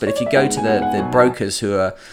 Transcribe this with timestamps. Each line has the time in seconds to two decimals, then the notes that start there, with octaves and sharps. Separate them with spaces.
0.07 C#5
0.16 D5
0.26 E5
0.35 G#2 G#3 B3 F#5
0.57 G#5
0.66 G#2 G#3 B3 F#5
0.82 F#5
0.97 B1 B2 F#3 G#5
1.13 A5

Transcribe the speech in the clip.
But if you go to the the brokers who are